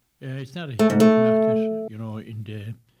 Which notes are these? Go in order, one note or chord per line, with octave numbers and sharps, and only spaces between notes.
A3
G#2
A3